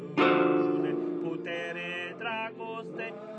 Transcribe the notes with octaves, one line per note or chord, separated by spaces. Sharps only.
D4 F4 F#4 A4 C5